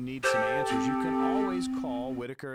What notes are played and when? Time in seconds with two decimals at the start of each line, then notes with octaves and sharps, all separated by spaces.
0.24 G4 A4 C5
0.69 C4